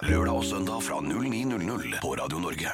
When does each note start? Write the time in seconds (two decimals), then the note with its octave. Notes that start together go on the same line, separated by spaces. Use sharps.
0.08 E2 G3 C#4 E4